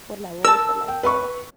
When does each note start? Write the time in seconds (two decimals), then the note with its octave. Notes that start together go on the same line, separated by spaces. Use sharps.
0.45 A#4 A5 E6
0.88 G5
1.03 B4 B5 C#6